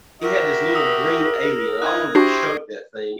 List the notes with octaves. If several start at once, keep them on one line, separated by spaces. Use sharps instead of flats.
F#4 G4 A#4 E5
D#6 E6
D#4 E4 F#6 G#6
D4 E4 F#4 G4 C5 C#6 A#6 C7